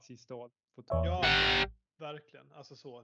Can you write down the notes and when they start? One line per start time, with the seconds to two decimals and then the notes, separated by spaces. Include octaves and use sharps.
0.90 E2 C#5 E5
1.23 A1 G3 F#5